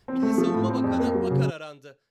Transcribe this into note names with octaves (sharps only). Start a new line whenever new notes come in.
C4
A3
F3
A2
C4
F2
A#3
F#3
C#3